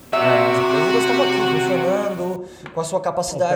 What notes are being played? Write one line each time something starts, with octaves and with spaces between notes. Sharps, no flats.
C3 F#4 E5